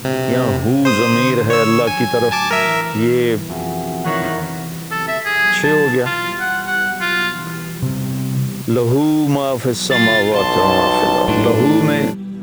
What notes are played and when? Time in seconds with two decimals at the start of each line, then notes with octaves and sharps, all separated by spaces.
0.05 C3
0.85 C5 D#6
1.50 C#5 E6
1.87 G#5
2.31 G#5 A5 D6
2.50 A#4 E5
3.50 F2 F#4 G#4 E5
4.05 E2 D#3 E4 C#5 E5 F#5
4.91 A4
5.08 E5
5.25 G#4
5.63 A5
6.06 F4
6.40 F#5
6.66 F#5
7.01 F4
7.83 C3
9.91 F4 A6
10.34 B1 A5 C6
11.28 A2 D4